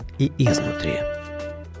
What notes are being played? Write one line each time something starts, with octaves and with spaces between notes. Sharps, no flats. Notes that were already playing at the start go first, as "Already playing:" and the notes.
D4